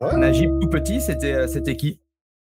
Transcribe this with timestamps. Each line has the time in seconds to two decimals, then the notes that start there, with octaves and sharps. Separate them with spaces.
0.10 C#2 E4 D#5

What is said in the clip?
Najib tout petit, c'était euh, c'était qui?